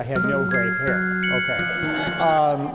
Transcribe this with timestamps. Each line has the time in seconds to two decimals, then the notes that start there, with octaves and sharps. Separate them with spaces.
0.16 F#3 F6
0.24 G#3
0.33 F#3
0.51 G#6 C7
0.87 F#3 F#6
1.23 C#7 F#7
1.59 F3 F#6
1.83 D#3
1.95 C#7 F#7
2.07 F3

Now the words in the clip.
I had no gray hair. Okay. um,